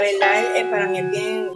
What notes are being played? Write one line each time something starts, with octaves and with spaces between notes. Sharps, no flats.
F#4 G#5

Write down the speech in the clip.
verdad eh, para mí es bien,